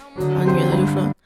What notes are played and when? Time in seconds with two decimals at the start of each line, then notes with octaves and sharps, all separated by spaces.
0.17 D3 F#3
0.44 C4 G4 C5
0.72 G2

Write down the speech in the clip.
然后女的就说